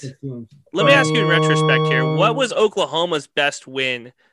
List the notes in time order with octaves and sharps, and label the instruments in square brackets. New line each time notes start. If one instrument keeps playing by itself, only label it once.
[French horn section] D#3 [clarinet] C#6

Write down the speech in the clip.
things against teams. Let Go me ahead. ask you in retrospect here. What was Oklahoma's best win